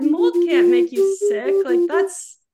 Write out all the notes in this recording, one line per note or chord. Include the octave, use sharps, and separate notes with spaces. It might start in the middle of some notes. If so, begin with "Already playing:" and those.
D#4
F4
F4
F4
G4
G#4
G4
F4
G4